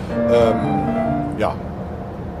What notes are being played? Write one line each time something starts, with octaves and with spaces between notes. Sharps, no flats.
A#3 D5
F2 F5
D3
G5
A#3
E5
F5
D3